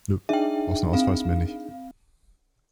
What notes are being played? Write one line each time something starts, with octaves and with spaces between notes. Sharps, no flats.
D4 D#4 G#4 E5 G5
C4 F5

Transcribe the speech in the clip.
Nö, brauchst einen Ausweis mehr nicht.